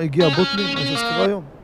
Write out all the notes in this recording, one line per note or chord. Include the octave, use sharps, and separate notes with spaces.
C#4
D#4
C#4
C#4
C#4
A#3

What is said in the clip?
הגיע בוטנים, יש אזכרה היום?